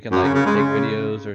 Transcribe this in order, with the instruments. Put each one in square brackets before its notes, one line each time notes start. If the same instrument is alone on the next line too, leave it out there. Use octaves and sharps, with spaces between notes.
[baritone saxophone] F#2
C#3
C#3
G#3
C#3